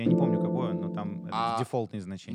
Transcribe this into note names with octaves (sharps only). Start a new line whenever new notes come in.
E3 F3 A3 D4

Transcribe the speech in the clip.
Я не помню, какой он, но там А дефолтные значения.